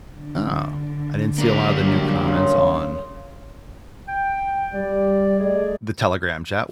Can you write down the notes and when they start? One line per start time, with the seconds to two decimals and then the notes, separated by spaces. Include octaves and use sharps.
0.13 D3
1.38 F#3 G3 A#3 D4 F5
2.24 C#3 C6
4.08 G5
4.73 G3 D5
5.40 A3 G#4 D5 D#5